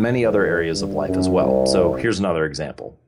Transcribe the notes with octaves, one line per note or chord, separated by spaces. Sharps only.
E2
G2
F#2
C2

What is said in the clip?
many other areas of life as well. So here's another example.